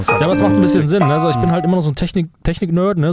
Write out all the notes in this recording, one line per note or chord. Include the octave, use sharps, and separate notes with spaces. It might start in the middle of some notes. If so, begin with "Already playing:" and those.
A#4 G#5 D#6
D4 C5
E5 F#5 C6 D#6